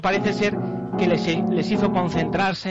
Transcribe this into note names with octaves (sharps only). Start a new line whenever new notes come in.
C2 A#2 F#3 G#3
C2 A#2 F#3
A#1 A2 F#3 G#3
A#1 A2 F#3
E2 B2 G3 A3
E2 B2 G3 A#3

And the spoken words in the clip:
parece ser que les, les hizo concentrarse